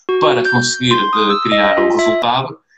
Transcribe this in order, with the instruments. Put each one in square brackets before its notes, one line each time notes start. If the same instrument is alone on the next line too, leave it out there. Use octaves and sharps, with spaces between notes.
[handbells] F#4
G6
C6
D#6
E6
D#5
F4
E5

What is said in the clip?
para conseguir uh, criar o resultado,